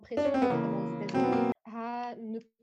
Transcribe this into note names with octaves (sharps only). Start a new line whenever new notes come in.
D4
C#4
C4
B3
C#3 E3 A#3
B2 F#3 C4
B3
A#3